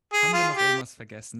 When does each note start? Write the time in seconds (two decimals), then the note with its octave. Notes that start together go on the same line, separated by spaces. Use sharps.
0.13 G#4
0.33 F4
0.55 G4